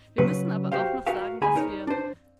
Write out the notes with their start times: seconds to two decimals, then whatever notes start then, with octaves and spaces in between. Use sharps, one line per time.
0.18 C#3 F#3 B4
0.72 F#4 G4 C5 F5
1.07 F#4 A#4 E5 F5
1.42 D2 G#4 G#5 B5
1.55 D#4 A#4 C#5
1.87 D4 C5